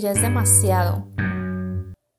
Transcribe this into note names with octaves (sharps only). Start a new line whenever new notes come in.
G2
F#2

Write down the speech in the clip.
ya es demasiado.